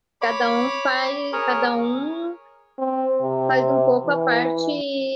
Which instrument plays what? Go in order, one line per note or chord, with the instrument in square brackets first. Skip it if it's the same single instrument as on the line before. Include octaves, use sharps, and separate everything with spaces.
[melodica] C#5 B5 D6
G#4 A#4 C#5
[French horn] C4
C3
E3